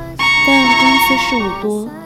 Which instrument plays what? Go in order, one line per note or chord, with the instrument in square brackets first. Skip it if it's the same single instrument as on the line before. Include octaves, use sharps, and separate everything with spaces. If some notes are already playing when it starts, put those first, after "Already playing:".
[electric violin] A#5 C#6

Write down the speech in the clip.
但公司事务多。